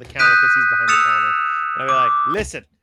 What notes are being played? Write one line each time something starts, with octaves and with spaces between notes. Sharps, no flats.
D#6 F#6 G6 B6 D7 D#7
D#6 E6 A6 C#7 E7 F7
D6